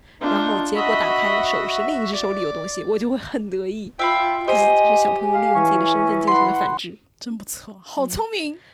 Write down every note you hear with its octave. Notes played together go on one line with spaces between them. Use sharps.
A3 D4 D#4 F4
F#4 D#5 E5 B5
D5
F4 E5 F5 G5 B5
G4 C5 D#5 G#5
F5
E3 C#4
F#5 B5 C6